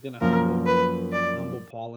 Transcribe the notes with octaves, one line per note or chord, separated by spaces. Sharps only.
F#2 F3 A#3 A#4
B4
D5